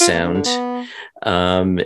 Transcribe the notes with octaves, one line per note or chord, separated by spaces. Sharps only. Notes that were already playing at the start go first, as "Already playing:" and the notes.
F4
A#3
D3
D3
B3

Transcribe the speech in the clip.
sound, um,